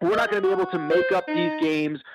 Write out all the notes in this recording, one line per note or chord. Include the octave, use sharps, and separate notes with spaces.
D#5
G#4
F#4
C5
D#4